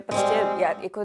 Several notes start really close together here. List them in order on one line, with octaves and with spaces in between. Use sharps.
G#3 C4 G3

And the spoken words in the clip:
prostě já jako